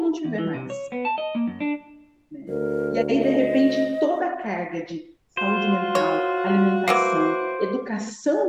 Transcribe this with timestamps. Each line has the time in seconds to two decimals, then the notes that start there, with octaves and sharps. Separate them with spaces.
0.25 E2
0.38 E3
0.54 C3
0.70 C#5
0.92 B3
1.05 A5
1.18 D#5
1.35 A#3
1.48 F#2
1.60 D4
2.49 D2 A#4
3.21 D#5
5.37 F4 F#4 C5
5.95 C#5
6.88 E3 F#3 A#3 C5 F5 D6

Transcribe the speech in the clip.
não tiver mais. Né? E aí, de repente, toda a carga de saúde mental, alimentação, educação